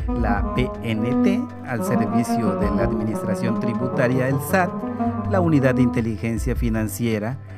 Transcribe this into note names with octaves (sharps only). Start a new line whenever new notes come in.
B3
A#3
G#3
B3
F#3
G#3
A#3
A#3
A#3
F#3
G#3
A#2
F#3
F#3
G#3
G#3
F#3
D3
D#3
D#3
D3
F#3
G#3
B3
A#3
G#3
A#3
B3